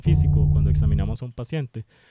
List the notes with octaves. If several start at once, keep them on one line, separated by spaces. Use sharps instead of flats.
D1 F2 D3